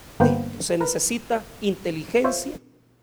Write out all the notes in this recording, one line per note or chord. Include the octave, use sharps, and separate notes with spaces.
G1 A#3 B3 B4 C5 G5
A#4 B4
F4 C5 C#5 E5